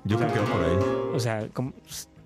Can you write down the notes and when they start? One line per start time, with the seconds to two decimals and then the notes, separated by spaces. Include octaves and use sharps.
0.10 A#2 F4
0.29 C#3 G#4
0.38 A#2 D#4
0.46 C3 C#4
0.81 A#2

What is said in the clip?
Yo O sea, creo que va por ahí. O sea, como,